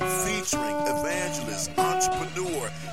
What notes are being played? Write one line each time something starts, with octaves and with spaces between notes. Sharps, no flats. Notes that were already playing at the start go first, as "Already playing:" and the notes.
F#3
D4
F#4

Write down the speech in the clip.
featuring evangelist, entrepreneur,